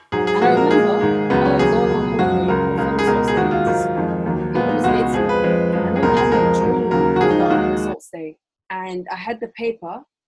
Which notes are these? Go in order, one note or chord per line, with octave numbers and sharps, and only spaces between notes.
G#2 F#3 G#4
G#4
A#2 F3 G#3 F#4
A#4
A#2 G#3 G#4
G#2 D#3 G#3
C#2 C#3 F#3 B3
C#4
D#2 D#3 F#3 G#4
C#2 B2 F#3
F#2 F3 G#3 F#4
C#2 C#3 F#3 A#4
C#2 C#3 G#3 A#4
G#4
C#2 B2 G#3 A#4
G#4
D#2 D#3 G#3 F#4
F4
G#2 D#3 F#3
F2 D#3 G#3
D#2 D#3 F#3
A#2 F3 G#3 B3
D#4
C#2 B2 G#3 F#4
F#4
F2 F3 G#3 G#4
B4
F2 F3 G#3
F#2 F3 G#3
G#4
C#2 B2 G#3 A#4
G#4
F2 F3 G#3 A#4
G#2 F#3
D#2 C#3 F#3 A#4
F#4
G#2 F3 G#3 G#4
D#4
F4
D#2 D#3 G#3 F#4